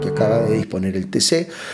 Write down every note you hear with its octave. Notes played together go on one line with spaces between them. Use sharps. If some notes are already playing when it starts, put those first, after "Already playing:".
Already playing: D2 D3
B1 B2 A3 B4